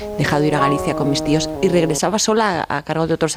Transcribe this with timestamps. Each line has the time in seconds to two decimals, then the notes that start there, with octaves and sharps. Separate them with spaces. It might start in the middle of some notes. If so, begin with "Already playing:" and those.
Already playing: G#3
0.23 F#3
0.57 G#4 D#5 G#5 C#6
0.90 D#3
1.56 C#3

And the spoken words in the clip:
dejado ir a Galicia con mis tíos y regresaba sola a, a cargo de otros